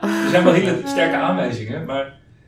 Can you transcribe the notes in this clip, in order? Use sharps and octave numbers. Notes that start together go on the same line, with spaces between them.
E4
B2
C#4